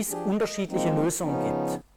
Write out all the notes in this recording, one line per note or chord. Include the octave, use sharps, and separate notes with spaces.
F3 D4 G4 G#4
D#5
F3 G#3 A#3 C4 D#4
C#3 F3 B3 C#4 D#4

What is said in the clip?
es unterschiedliche Lösungen gibt.